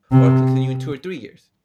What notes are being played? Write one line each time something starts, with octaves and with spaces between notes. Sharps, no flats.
C3